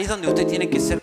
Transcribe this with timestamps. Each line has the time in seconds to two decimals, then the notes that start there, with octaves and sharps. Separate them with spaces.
0.26 E3 A3 D#4 F#4 C5
0.71 C#3 E3 G#3 C#4 E4